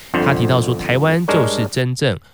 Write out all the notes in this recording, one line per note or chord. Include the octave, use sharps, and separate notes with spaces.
G1 F2 D3 C5
G2 G#3 D4 A#4 C#5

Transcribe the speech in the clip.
他提到说，台湾就是真正。